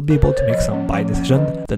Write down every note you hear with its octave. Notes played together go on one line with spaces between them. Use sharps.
A#4
C5
C#5
F3 D#5
A#3 C#4
F3
A#3 C#4
D#3 D#5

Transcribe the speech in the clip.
be able to make some buy decision the